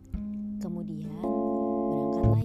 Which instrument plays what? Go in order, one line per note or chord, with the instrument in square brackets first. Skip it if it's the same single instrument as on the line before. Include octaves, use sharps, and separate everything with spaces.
[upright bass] G#3
[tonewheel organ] A3 C#4 F4
[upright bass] A2 D3